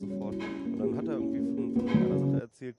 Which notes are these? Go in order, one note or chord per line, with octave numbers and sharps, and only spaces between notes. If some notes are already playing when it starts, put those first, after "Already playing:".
Already playing: G3 C#4 F#4
C#5
E4
C#4
A#3
G4
E4
C#4
A#3
G4
B3
F#3
C#3